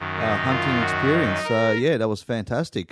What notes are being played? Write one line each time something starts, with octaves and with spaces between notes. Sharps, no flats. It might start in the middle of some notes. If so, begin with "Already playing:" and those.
Already playing: F#2 D#3
D#4
F4
F#4
D#4
A#4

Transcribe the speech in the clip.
uh, hunting experience. Uh, yeah, that was fantastic.